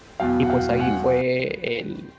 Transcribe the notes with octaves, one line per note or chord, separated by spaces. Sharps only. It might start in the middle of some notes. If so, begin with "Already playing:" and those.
E2 B2 F#3 F5 G5
F#5
F5 G5
F#5 G#5
F#5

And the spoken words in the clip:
Y pues ahí fue el,